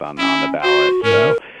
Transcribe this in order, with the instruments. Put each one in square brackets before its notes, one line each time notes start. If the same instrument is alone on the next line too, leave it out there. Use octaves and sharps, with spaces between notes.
[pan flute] C#4 [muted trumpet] E4
[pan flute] F#4 [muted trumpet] C5
[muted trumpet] C#4 [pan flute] A#4